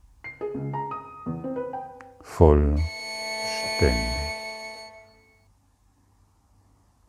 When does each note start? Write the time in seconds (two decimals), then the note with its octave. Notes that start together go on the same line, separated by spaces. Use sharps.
0.24 C7
0.41 G#4
0.54 C#2
0.73 A#5
0.91 D#6
1.26 E2
1.44 C4
1.56 B4
1.73 G5
2.80 A3 C#7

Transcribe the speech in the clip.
Vollständig.